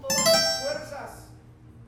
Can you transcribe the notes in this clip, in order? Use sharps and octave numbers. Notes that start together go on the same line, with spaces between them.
A5
C6
E5
G5